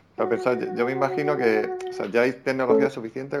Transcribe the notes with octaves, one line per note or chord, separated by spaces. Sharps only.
F#4
A3 C#4 A4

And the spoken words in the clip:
yo me imagino que ya hay tecnología suficiente